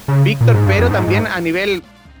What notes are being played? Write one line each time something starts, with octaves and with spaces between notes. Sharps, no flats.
C#3
A#2
G#2
G2
F2
G#2
G#2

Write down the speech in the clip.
Víctor, pero también a nivel